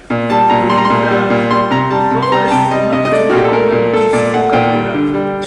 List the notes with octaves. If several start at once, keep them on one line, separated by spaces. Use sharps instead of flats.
A#2
G3 A5
A#2 A#5
G3 C6
A#5
C6
A#2
G3
A#2
G3 C6
C3 A#5
G3 A5
C3
C6
G3 A#5
A5
C3 G5
G3 D#5
C3 D#5
D#5
A3 D5
F#4
A#2 G4
A4
A3 A#4
A#2
A3 A4
A#2 D5
A3 F#5
A#2 G5
G3
D3
G3